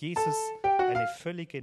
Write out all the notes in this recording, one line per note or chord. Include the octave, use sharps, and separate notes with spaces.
A4 A5
G4 G5
F#4 F#5
F5